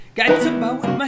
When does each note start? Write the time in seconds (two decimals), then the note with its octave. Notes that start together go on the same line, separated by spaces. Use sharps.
0.27 D#3 D#4 E4 B4 A#5
0.41 B3 E4
0.84 C#2 G2 C3 A#3 F#4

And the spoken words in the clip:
قاعد تسبها وأنت ما